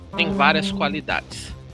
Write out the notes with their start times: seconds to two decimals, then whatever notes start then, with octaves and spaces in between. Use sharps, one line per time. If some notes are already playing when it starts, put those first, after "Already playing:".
0.13 G3 G#3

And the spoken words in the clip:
tem várias qualidades.